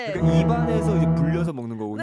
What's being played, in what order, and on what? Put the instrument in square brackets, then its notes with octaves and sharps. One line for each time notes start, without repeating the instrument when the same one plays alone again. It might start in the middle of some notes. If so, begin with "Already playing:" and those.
[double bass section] D#2 E3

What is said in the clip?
아, 그러니까 그- 입안에서 이제 불려서 먹는 거군요.